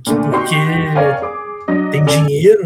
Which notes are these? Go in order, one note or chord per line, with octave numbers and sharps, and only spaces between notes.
A#2 D3 A3
D#4 F#4 G4 G5 C6 C#6
A#4 C#5 D5 F5 G5 G#5
G#4 G#5 D6
F#3 D4 D#5
C#3 A4 D5 G#5 F7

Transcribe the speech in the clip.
que porque tem dinheiro,